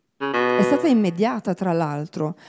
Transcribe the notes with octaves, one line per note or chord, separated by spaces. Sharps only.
C#3
B2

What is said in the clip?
È stata immediata, tra l'altro.